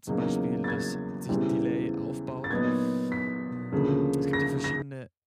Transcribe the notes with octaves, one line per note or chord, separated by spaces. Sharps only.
E2 C#3 F#3 A#3 D#4
A6
G#6
E2 C#3 E3 G3 C4
A6
A#2 F#3 B3 D#4 G#6
B6
D2 C#3 F3 A#3
A#6
A#6